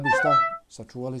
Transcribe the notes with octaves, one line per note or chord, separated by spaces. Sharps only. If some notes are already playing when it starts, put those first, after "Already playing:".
A5
C5
F#5
E5